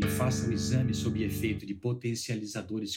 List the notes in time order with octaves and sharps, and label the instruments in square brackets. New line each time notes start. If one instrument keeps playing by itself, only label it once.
[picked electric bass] D2 G2 A3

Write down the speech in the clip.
e faça o exame sob efeito de potencializadores